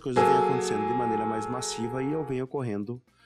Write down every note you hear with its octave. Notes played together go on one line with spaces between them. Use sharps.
F#3 A#3 G#4 A4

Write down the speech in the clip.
coisas vêm acontecendo de maneira mais massiva e vêm ocorrendo